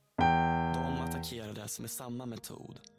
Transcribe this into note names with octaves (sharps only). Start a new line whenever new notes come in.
E2 G5